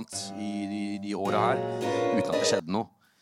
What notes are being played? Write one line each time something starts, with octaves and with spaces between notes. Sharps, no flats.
G2
A#2 F#3 G#3
C#4 D4 F4 G#4 A#4 B4
D4 G#4 A#4 B4 D5 D#5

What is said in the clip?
annet i de, de åra her, uten at det skjedde noe.